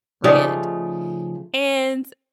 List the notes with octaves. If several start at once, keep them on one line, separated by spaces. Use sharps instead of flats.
C#3 F3 A3 D#4 G4 D5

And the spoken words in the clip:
read. And